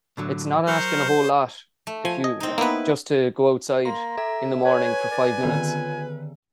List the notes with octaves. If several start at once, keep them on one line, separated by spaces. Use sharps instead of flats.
A2 D3 F#3
F#3 A#4 C5 C#6 F6
A3
F3 G#5
D#5
C4 D#4
A#3 B3 E4 B4
A#3 A#5 C6
A4 E5
B4 C#5 G#5
B4 D5
D3 D#3 B3 F4